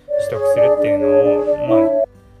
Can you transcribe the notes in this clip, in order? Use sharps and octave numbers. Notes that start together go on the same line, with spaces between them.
C#5 D5
G#4 C#5
D4 D5
D4 D5
G#4 C#5
D4 D5
C#5
D4 D5
E4 C#5 E5